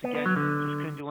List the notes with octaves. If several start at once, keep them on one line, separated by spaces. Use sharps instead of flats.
B3
B3
F#3
D3